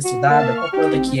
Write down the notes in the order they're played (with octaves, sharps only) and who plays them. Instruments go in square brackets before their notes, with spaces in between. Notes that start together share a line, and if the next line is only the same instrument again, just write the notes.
[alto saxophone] F#4
[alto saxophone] A#3 [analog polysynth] E5 F5 A5
[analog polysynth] C#6 F6
[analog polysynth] D#4 G5 [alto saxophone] G4
[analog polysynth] A1 C4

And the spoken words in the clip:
estudada, qual planta que